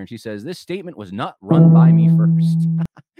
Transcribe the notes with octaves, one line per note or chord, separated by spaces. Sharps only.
E3